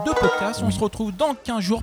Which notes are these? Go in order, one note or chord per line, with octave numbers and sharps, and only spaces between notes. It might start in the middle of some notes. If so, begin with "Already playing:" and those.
Already playing: G#3
B3 B4
A#4
D#3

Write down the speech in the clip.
de podcast. On se retrouve dans 15 jours.